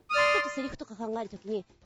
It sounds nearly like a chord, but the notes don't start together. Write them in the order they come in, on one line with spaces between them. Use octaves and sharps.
D#6 F6 D5 C6